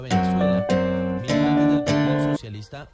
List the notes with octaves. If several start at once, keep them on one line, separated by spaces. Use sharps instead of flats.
F#2 F#3 C4 F#5
D5
F#2 F#3 C4 C5
D#2 D3 A3 D4 D5
F#5
D5
D#2 D3 A3 D4 D5
C5